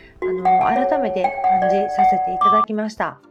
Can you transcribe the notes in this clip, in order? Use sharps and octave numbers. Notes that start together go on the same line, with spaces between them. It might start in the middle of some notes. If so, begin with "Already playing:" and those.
F#4
F#5
A5
C#5
G5
F#5
D5
F#5
D6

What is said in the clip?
あの改めて感じさせていただきました。